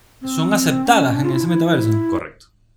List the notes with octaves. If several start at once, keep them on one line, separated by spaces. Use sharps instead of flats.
C4
C#4
C#4
D4
F4
E4
E4
E4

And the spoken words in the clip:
son aceptadas en ese metaverso. Correcto.